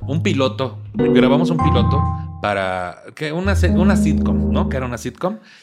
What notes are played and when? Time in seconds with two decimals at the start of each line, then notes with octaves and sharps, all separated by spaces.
0.02 G#2
0.99 D3 B3 F#4 A#4
1.59 F2 A#2 D#3 F3 G5 C6
3.45 E2
3.68 D#2 G#3